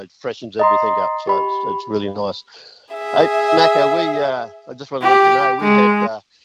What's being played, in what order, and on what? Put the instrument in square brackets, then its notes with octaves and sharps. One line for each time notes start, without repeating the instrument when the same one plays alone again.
[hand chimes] D#5 A#5 C6
G4 B5
[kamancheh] G#4 E5
[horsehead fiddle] G4
G#3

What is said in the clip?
it freshens everything up, so it's it's really nice. Hey, Macca, we uh, I just want to let you know we had uh,